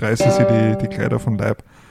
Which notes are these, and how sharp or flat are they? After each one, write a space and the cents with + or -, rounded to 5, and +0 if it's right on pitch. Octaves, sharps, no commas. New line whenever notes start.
G3 -5 C6 +35